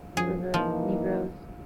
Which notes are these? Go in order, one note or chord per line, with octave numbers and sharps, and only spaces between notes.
F#2 F3 G#4
E3 F3 A#3 D#4